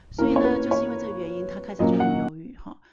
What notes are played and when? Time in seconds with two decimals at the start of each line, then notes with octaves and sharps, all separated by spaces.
0.18 E3 A#3 C#4 A#4
0.36 C#5
0.45 B4
0.71 C#5
1.79 A#2 F#3 A#3 C#4 D#5
2.00 F#5